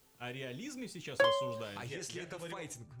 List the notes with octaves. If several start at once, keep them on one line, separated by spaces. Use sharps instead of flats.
C#5 C6